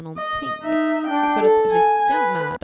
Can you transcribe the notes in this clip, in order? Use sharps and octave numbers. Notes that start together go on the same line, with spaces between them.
D#5
D#4 E5
D4 G5
A4
G#5
B4